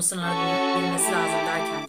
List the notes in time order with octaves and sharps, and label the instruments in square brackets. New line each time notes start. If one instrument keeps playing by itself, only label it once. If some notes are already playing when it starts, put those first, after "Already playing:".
[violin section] C#4 F#4 A4 C#6
A3 E4 G4 D6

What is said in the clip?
sınırlarını bilmesi lazım derken